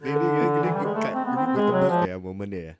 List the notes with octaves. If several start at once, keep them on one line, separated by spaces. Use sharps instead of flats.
D3
E3
G3
G#3
A3
C4
B3
C4
C4
G#3
F#3
F3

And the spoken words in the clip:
Ini ini ini gue ini gue tebak ya momennya ya.